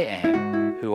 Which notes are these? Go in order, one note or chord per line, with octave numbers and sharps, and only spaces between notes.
E4
G#2 F#4
E4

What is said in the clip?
am who